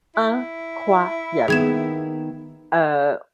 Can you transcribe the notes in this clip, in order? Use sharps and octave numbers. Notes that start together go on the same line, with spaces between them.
E4
D#3 A#3 B3 G#4 G#6 E7